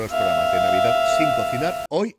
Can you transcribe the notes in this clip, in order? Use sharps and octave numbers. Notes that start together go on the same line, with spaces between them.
E5 F5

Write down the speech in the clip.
de los programas de Navidad sin cocinar hoy